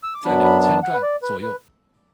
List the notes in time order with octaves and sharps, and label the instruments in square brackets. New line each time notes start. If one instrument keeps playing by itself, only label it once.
[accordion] E6
D6
F#2 F#3 B3 D4 B5
B5
A5
F#5
B4
D5
B4
B4